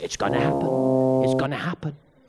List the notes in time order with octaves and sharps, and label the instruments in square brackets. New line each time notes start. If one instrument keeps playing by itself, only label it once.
[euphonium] C#2
C3